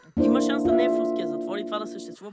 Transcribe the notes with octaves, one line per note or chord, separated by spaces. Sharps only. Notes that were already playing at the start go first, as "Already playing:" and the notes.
A#3 D4 E4 C5
F4 E5